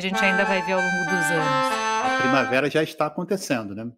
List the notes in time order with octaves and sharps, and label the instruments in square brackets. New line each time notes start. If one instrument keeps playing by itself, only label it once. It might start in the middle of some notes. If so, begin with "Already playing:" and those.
[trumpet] A3 [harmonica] G5
[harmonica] A5
G5
[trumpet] D4 [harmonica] G5
[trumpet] C4 [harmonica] A5
[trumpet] A3 [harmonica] A5
[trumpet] C4 [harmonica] G5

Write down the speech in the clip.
gente ainda vai ver ao longo dos anos? A primavera já está acontecendo, né?